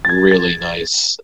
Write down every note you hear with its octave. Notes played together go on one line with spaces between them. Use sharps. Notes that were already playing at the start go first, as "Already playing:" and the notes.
A6
G#6
A6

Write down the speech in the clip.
really nice